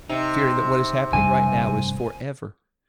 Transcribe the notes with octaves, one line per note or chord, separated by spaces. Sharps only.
C3 D#4
F1 G2 G#5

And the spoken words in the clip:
fearing that what is happening right now is forever,